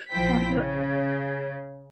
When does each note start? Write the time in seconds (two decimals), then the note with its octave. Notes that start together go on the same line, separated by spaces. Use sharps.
0.12 A#1 F3 E4 C5 G5 B6
0.52 C#3